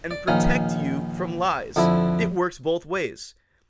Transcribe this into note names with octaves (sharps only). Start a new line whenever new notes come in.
D5
A#1 D#3 C#4 F5 D#6
F2 D3 D4 E4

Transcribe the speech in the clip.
and protect you from lies. It works both ways.